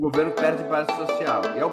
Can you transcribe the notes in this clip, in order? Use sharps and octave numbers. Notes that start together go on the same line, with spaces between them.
E3 A4
A3 B3 C#4
E3 G5 A5
D5
E4 D5
A3 E4